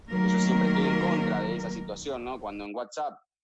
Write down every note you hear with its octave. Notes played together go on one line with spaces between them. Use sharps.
D#3 F#3 A3 A#3 A#4